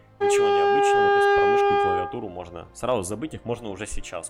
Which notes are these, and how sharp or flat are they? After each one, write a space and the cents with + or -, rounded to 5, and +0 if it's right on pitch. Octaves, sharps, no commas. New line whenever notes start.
G4 +45